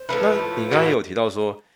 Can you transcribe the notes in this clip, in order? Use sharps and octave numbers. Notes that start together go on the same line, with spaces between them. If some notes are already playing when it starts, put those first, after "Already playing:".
Already playing: C5
A2 F3 A3 B4
A2 F3 A3 F#4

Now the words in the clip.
那你刚才也有提到说，